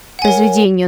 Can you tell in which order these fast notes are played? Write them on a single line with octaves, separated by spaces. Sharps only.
F#5 G#5 C#5 A#4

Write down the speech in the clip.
произведения.